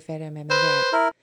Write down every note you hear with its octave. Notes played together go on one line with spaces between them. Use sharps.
B4 C5
E4 A#4